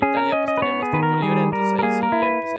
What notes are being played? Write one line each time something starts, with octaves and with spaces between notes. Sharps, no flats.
C#4 G#4
A#4
C#4 D#5
D#5
B4
B3 C#5
G#4
D#3 B4
A#4
G3 G#4
G3 A#4
A#4
A#3 G#4
A#4
E4
B4